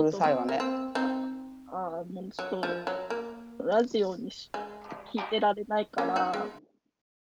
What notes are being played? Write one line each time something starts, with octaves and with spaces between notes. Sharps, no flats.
C4
A#3
C4
C4 D#4
F#3
F3
F#3
A#3
G#3
A#3 C#4
D#4 F#4
G#3